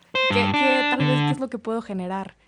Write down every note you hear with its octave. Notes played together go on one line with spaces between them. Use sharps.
C5
G2
D4
D3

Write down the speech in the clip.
¿Qué, tal vez qué es lo que puedo generar?